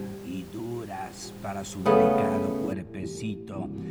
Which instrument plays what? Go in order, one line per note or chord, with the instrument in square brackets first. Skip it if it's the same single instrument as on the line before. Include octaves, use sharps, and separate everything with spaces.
[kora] C#3 A3 B3